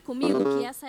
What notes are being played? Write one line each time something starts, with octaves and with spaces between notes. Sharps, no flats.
F2
G2
C3
G2
C#3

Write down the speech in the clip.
comigo que essa